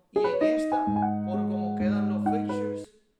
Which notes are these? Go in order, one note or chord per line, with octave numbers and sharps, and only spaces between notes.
G#4
B4
C#5
D#4 D#5
G#5
G#2
G#5
F#5
G#3
G#2
D#4 F#5
B4